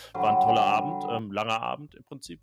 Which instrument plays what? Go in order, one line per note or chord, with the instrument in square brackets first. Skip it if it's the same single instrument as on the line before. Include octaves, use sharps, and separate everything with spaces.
[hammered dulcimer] D3 F#3 G3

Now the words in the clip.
war ein toller Abend, ähm, langer Abend im Prinzip.